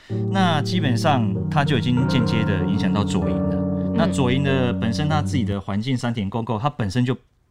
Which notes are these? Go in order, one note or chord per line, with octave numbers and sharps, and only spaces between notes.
A2 F#3 G4
A2 F#3
F#2 D#3 F#3 A#4
A#4
F#2 D#3 F#3 A#4
C5
A#4
F#2 D3 F#3
F#2 D3 F#3 D5
F#2 F#3
F#2 F#3 A#4
G2 F#3